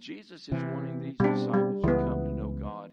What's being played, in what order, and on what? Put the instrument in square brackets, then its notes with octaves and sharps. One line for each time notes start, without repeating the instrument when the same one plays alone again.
[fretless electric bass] C3 E3
[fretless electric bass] B2 B3 C4 [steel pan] G3 D4
[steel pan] G3
[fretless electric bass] C#2 [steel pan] E3 B3